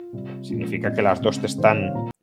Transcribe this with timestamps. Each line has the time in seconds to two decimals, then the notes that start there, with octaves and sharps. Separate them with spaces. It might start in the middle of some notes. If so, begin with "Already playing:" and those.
Already playing: F4
0.13 C3 G3 C4
0.49 A#2 F3 G#3 C#4
0.85 A#2 G3 C4 D#5
1.22 C#3 G#3 C4
1.58 C3 D#3 G3 C4 C5
1.71 C#5
1.82 F5
1.94 A#2 A#5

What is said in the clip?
Eh, significa que las dos te están